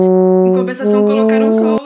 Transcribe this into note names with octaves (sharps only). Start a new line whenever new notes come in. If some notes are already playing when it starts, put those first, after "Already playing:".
Already playing: F#3
G#3
A3